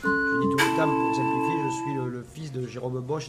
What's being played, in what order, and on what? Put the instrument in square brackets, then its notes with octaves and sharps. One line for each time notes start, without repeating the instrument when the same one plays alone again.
[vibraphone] C#4 A4 C6 [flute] F#6
[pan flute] E4 [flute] A5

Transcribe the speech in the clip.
je dis tout le temps, pour simplifier, je suis le, le fils de Jérôme Bosch